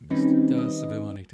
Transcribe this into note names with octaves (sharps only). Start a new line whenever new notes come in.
D#3 G3 C4 C#4 D#4 B4
D#5